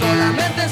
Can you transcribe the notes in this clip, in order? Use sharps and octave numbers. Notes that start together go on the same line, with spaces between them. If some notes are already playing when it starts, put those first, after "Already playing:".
E3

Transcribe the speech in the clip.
solamente